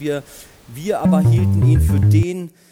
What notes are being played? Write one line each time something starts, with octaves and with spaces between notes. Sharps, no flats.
F#3
A#2
G2
B2
D#2
G2
G#2